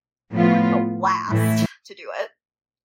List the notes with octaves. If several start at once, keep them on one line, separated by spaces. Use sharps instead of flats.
A2 F3 B3 F4
A2 E3 A3 E4